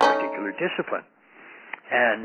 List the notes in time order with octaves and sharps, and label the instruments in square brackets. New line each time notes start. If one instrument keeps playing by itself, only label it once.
[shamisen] A3 C#4 D#4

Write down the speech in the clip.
particular discipline. And